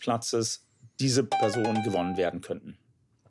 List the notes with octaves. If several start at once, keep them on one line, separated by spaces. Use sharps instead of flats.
G5
C#5
F#5
G#5
G5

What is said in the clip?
Platzes diese Personen gewonnen werden könnten.